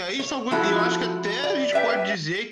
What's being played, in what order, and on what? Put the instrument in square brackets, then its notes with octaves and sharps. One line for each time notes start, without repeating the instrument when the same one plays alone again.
[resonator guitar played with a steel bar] C#5
F3 G#3 E4 F#4 A4
D5
G4 B4 E5 G5 G#5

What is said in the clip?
aí são alguns. E eu acho que até a gente pode dizer